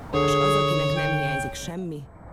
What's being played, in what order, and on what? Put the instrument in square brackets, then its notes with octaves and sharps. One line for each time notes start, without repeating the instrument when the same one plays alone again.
[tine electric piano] D3 [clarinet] G#4 [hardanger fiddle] C#5
[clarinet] G5